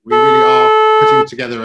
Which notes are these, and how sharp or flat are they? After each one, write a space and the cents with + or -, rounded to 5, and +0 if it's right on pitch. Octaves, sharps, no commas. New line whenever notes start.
A4 -20